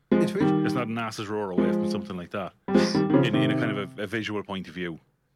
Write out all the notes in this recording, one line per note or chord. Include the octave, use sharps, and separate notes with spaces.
F3 G#3
D#3 G3
F3 G#3
G3
F3 G#3
D#3 G3
D#3
C#3 F3
C3 D#3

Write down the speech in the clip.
it's which It's not an ass's roar away from something like that. In, in a kind of a, a visual point of view.